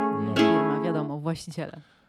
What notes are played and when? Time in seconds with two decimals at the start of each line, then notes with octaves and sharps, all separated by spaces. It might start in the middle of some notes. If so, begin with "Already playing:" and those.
Already playing: A3 C#4 G#4
0.36 A3 C#4 E4 G#4